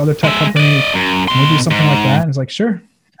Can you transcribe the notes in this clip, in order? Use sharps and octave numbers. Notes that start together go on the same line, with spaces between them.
G#3 E5
D5 D#5
F#2
B2 C6
G#2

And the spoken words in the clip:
other tech company. Can we do something like that? And it's like, sure,